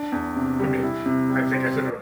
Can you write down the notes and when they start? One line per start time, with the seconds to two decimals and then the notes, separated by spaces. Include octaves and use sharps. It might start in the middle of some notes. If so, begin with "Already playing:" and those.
Already playing: D4
0.12 E2
0.36 C3
0.59 G3
0.83 E4
1.06 C3
1.29 G3
1.52 C4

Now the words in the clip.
I mean, I think I said